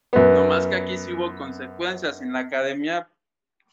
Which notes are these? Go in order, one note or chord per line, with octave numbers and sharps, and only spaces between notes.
F#2 B3